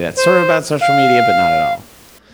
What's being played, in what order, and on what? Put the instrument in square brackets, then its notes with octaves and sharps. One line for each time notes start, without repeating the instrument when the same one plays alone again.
[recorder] C5
F5